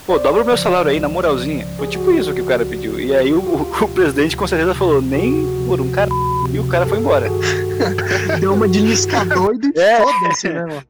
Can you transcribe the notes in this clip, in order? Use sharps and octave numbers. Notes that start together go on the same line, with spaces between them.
C#2 C5 D5
C#3 F3
C#2
C#3 F3
C#2 G#4
G4
F#4 G#4
C#3 F3
C#2
C#3 F3
F#4
D2 F4 G4
C3 F3
D2
C3 F3
D2 F#4 G#4
C3 F3
D2
C3 F3
G2 G4 A4
D#3 F#4 G#4
G2
D#3
G4
G2 E4 F#4
D#3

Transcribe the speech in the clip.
Pô, dobra o meu salário aí, na moralzinha. Foi tipo isso que o cara pediu. E aí o, o presidente com certeza falou, nem por um cara e o cara foi embora. Deu uma de lisca doida e é, foda-se, né, mano?